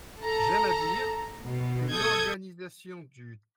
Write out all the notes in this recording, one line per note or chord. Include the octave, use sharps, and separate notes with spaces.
A4 A#5
B2
A4 D#6 G6 G#6